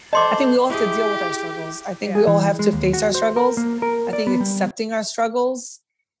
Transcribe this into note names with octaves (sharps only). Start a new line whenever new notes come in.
A4 C5 D#5 A5 C6 D6
E4 G4 G#4
G#4
E3
G#3
D#2
F#4
C5
A#4
A#3
A#4
D5
B3
G3